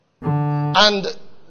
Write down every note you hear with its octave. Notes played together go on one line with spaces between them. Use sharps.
D3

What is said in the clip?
And